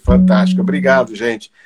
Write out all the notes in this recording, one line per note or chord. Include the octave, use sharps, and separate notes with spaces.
F#3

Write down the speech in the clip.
Fantástico. Obrigado, gente.